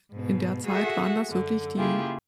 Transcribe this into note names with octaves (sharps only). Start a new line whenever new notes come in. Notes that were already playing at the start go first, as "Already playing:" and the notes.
G#2 B2
F#4 G#4 A4 E5 F#5
F#2 D3
C#3 A#3 E4 F4 G4 G#4